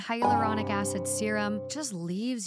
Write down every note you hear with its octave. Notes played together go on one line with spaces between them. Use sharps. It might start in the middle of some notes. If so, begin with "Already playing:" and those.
G2 C3 G#5 B5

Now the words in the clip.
hyaluronic acid serum, just leaves